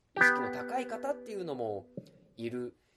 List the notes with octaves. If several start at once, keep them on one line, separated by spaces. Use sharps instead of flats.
B3 G4